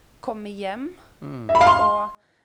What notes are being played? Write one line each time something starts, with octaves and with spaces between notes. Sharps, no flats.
E5
B5
F5
C6